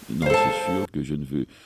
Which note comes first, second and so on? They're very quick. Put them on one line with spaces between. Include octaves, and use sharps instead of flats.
F5 C5 A4 A5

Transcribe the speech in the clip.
Non, c'est sûr que je ne veux